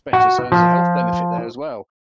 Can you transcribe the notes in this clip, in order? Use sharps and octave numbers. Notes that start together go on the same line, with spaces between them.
F#4
F3